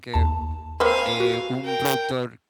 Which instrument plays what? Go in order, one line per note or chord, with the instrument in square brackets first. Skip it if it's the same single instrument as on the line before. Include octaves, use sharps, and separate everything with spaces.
[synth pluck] D#2 A5
[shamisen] A#3 C4 B4 [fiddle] F5 G#5 [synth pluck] E6
[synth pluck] F#4
[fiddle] A#4 G5